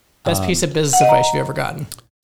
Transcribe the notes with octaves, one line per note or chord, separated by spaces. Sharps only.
F#5
D#5
A#5